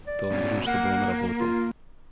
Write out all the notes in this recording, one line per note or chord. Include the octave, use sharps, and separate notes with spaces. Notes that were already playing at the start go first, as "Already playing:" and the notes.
D5
B2 C#4
A#3 F#5
F4